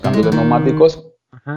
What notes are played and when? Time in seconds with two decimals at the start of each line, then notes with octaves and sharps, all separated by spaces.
0.04 C3
0.13 G#3
0.23 E3
0.32 D#3